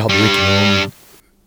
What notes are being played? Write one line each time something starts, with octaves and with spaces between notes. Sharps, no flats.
G2 G3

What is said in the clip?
hadde jo ikke noen